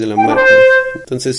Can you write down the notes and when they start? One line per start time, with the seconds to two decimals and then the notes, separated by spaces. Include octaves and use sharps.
0.17 G5
0.26 D4
0.34 C5